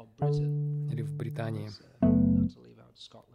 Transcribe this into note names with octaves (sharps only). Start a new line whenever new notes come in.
D3
F#1 F#3 A3 B3